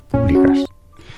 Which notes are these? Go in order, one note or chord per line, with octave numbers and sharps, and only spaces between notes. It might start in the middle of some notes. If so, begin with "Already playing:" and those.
C#4
F#4